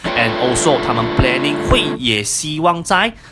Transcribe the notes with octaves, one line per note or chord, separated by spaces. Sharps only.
D3 A3 F4 B4 C#5 G5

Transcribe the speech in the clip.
And also，他们 planning 会也希望在